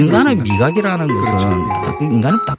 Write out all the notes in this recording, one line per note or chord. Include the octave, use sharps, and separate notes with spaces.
F4
A#5
G#4
F#4
F#5
F#4
G#5
G#4
E6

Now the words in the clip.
인간의 그렇습니다. 미각이라는 것은 그렇죠. 예, 다 인간은 다